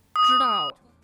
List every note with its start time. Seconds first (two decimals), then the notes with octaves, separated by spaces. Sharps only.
0.16 D#6